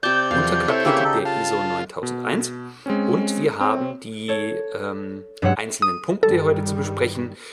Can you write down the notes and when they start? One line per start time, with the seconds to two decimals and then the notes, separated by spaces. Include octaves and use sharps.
0.03 C3 D5 A5 G6
0.31 E2 F3 F5
0.68 C4 E4 A4 C#5
0.85 C#3 A#3 G4 B4 E5
1.04 D#4 A4
1.25 F4 A5
2.03 B2
2.86 G#3 C4 C#4
3.61 C4 C#5
4.28 A4 C#5
5.42 G2 F#3 G#3 C#5 F#5 E6
5.82 D#6
6.23 G2 D#3 G3 A4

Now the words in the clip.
Unterkapitel der ISO 9001 und wir haben die ähm, einzelnen Punkte heute zu besprechen.